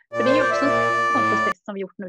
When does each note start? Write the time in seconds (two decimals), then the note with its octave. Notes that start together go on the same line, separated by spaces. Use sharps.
0.13 A#2 D5
0.25 C5
0.38 D5
0.51 E5
0.63 A#2 D5
1.13 A2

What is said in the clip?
För det är också en sån process som vi gjort nu.